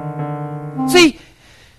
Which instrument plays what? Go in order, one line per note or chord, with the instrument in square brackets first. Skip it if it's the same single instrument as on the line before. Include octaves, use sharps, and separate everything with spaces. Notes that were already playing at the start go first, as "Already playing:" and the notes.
Already playing: [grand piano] D3 D#3
D3
[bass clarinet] C4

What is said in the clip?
See,